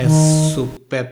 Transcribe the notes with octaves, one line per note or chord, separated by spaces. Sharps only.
D#3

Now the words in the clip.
é super